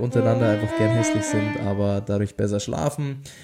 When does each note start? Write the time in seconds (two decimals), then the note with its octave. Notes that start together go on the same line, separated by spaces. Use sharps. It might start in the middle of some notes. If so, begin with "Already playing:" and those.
0.11 C4
0.40 D#4
0.69 E4
0.98 D#4
1.28 D4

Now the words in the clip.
untereinander einfach gern hässlich sind, aber dadurch besser schlafen.